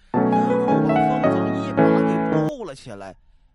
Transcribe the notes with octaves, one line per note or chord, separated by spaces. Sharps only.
B2 F#3 A3 C#4 A5
G#5
B4
D#3 A3 C#4 G#5
E5
F#5
A2 F#3 C#4 D#5
E3 A3 C#4
D#3